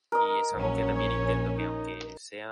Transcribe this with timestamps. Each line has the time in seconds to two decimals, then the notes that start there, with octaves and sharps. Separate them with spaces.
0.12 A#4 D#5
0.52 A#1 F#3 C#4
0.96 C#5
1.57 D#4